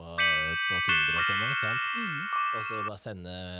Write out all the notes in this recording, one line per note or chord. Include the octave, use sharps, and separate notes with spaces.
D6 G6 B6 C#7 D#7 F#7
C#6 F#6 A6 C7 E7 G7
C#6 D6 F6 A#6
C#6 D6